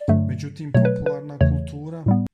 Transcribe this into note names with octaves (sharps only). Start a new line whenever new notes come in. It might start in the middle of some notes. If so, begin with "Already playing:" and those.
Already playing: D5
G2 D3 F#3 A3
B2 F#3 A3 C#5
B4
B4
E2 C#3 E3 A3 C#5
A2 G3 B3